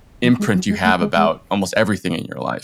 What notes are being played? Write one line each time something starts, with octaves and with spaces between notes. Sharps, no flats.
F3
G#3
F#3
G#3
A3
G#3
G#3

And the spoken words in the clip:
imprint you have about almost everything in your life.